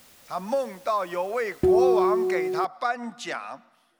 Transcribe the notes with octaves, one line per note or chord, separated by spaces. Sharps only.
F#4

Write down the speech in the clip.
他梦到有位国王给他颁奖。